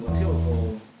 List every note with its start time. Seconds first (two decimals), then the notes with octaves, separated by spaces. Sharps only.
0.08 E2